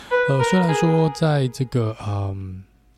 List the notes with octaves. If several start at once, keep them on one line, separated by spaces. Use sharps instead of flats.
B4
A#4
G#4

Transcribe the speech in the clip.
呃，虽然说在这个嗯，